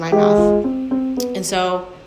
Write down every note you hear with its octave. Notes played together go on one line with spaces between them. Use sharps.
G#3 G4
F4
C4
C4
B3